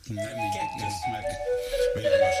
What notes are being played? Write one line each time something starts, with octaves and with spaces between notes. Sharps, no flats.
E5
G#5
A5
G#5
F#5
D5
B4
C#5
B4
D5
C#5
F#5